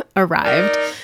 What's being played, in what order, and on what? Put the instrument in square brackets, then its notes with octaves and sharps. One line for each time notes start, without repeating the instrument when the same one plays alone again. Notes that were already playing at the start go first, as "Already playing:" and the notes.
[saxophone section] D#4 A#4 [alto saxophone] D5